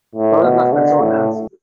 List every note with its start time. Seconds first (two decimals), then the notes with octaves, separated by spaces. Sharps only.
0.15 A2
0.43 B2
0.73 D3
1.01 A2